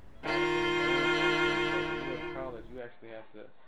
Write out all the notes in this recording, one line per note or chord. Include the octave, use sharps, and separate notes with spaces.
D#3 F4